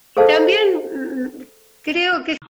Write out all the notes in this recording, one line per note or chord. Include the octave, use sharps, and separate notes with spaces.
G#4 A4 C5 F5 A5